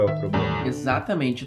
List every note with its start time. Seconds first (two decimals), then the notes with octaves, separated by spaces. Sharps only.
0.07 D#3 E5
0.33 E2 A2 G3
0.61 D3
0.91 G#2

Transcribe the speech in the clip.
é o problema. Exatamente.